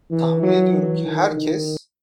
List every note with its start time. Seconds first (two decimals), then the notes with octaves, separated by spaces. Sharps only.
0.11 E3
0.42 F#3
0.73 E3
1.05 D#3
1.37 D#3